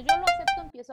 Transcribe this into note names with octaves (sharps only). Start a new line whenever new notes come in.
G5
F5
G5